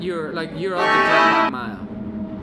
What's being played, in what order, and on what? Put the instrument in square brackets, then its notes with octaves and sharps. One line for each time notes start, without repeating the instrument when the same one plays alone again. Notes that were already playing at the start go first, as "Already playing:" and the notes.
[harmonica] A3 C#4 D#4 [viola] G4 C#6
[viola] E4 D#5